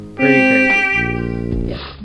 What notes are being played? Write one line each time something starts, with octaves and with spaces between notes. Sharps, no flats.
C4 G4
A#1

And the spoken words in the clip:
Pretty crazy. Yes.